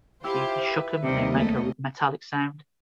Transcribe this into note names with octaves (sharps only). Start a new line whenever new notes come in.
E4 F4 G4 C5
B4
D#2 C3 D#3 G3 A#3 D#5
C#2 A3